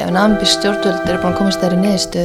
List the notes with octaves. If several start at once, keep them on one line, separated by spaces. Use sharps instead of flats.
E3 G4 E5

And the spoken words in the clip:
ef náttúrulega stjórnvöld eru búin að komast þeirri niðurstu